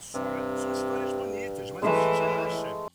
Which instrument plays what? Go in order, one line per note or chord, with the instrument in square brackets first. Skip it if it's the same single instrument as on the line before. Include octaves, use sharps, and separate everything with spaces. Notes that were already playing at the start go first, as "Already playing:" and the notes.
[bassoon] G2 [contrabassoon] C3
[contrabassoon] A2 [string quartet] E3 [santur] G#3 A3